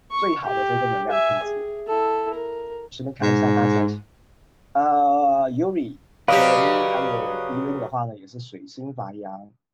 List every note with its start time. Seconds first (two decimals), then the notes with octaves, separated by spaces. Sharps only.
0.11 C#6
0.44 G4
1.11 E5 G#5
1.43 G#4
1.87 E4 A4
2.34 A#4
3.22 G#2
6.28 C#3 F#3 G4 B4 D5 D#5 F5